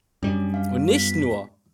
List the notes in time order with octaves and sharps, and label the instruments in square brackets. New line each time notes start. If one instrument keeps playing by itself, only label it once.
[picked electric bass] F#2 G3 [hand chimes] C#4 D4
[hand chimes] F5
B3 F4 B6